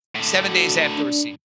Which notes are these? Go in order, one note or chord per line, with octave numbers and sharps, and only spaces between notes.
A2 D3
F#4
D4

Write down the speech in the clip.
seven days after receipt.